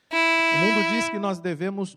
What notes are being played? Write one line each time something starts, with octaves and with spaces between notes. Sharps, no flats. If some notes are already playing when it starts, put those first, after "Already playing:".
E4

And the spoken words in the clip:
O mundo diz que nós devemos